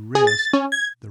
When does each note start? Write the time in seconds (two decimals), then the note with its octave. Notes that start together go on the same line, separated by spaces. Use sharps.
0.15 G#4
0.27 A6
0.53 C#4
0.72 G#6